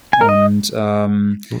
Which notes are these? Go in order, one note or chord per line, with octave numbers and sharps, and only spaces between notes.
G#5
A#4
D#5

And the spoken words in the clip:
Und ähm,